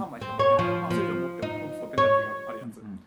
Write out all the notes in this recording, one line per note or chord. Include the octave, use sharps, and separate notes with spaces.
C4
C#5
F3
F3
D#4
C#5